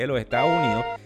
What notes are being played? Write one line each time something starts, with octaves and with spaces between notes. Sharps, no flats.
A#4 F5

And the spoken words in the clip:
de los Estados Unidos,